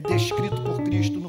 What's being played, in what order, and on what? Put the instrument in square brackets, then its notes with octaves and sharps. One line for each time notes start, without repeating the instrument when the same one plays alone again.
[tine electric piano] G#4
[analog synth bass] A2 [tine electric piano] F4
[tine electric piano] G#4
[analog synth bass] B2
[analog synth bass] B2 [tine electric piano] A4
[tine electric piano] G#4
D4
[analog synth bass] G#2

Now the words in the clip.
descrito por Cristo no